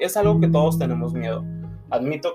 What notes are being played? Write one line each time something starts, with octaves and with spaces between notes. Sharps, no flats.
G#1 E3